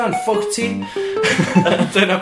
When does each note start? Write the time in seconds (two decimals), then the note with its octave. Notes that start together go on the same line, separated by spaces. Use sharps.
0.13 F#5
0.34 G#4
0.61 G2
0.82 A#5
0.96 G4
1.16 A4
1.32 C4
1.55 A5